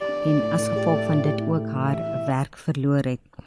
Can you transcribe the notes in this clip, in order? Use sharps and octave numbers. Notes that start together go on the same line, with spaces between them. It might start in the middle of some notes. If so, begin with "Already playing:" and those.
Already playing: G4 D5
D4
A3
A2
A2
G4
A3
A2
G4
E4
A3
E3
G4 E5
E4